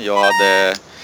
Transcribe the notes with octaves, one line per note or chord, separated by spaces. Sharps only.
B5
G5
A#5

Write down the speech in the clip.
Jag hade